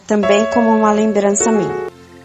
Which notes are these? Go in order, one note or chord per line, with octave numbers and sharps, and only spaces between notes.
C#5 E5
C#5 E5
F#4 A4
G#4
F#4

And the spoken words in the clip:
também como uma lembrança minha.